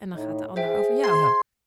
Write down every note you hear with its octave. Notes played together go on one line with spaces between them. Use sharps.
A2 D#4
G#4 C5 E5 G5
C6 G#6